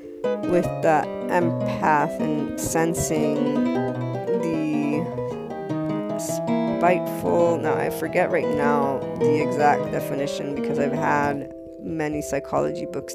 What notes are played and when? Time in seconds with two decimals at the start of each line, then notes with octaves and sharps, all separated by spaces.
0.24 G#3 B4
0.43 D#4 D#5
0.53 E5
0.63 C#3 D#5
0.83 G3
1.02 G3
1.21 B3
1.41 B2 C#5
1.60 G#3
1.80 D#4
1.99 G3 E5
2.19 A#3 D#5
2.38 D#4
2.57 D#2 D#5
2.78 D#2
2.97 C#3 E5
3.09 D#5
3.16 A#3
3.23 D#5
3.36 B3 C#5
3.46 B4
3.55 B3 D#4
3.65 E4
3.75 B2 G4
3.88 D#4
3.95 B2
4.01 E4
4.13 G3 G4
4.27 A#4
4.33 A#3
4.40 B4
4.53 C#4 E5
4.73 A#3 G4
4.82 E4
4.92 B2 B4
5.05 B4
5.11 B2
5.17 B4
5.30 D#2 G#4
5.50 D#3 G4
5.69 D#3 D#4
5.89 G#3
6.09 E3
6.29 E3
6.47 A#3 E4
6.67 G3
6.87 E3
7.06 G#3
7.25 A#2 D#4
7.39 E4
7.45 A#2
7.51 G#4
7.65 E3 A#4
7.84 G#2
8.04 E3 E5
8.18 D#5
8.23 G#2
8.30 C#5
8.43 A#3 B4
8.62 A#3
8.82 G#2
9.02 E3
9.21 B2 A#4
9.40 B2 B4
9.59 G#3 A#4
9.73 B4
9.79 D#3
9.86 D#5
9.98 G3 D#5
10.18 G3 C#5
10.38 D#4
10.50 A#4
10.56 A#3
10.64 G#4
10.76 B3 G4
10.96 G#2 E4
11.15 A#2 E4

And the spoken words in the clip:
With that empath and sensing the spiteful now i forget right now the exact definition because i've had many psychology books